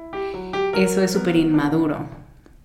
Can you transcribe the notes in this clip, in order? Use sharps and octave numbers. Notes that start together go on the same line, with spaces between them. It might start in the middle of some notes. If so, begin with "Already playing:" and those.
Already playing: E4
G4
F#3
G4
F#3 A#4
B3
D4